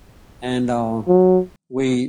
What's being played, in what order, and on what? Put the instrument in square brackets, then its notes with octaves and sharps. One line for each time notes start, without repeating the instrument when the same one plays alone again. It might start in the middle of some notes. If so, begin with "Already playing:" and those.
[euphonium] F#3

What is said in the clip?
And uh, we